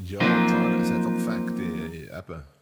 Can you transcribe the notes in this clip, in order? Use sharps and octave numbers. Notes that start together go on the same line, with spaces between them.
F3 F#3 A#3 C4 D#4 F4